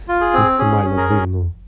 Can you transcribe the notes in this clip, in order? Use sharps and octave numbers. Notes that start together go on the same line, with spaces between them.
F4
G#4
C4
C#4 G#4
C#4
G#4 A#4
C#4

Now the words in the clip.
максимально дивну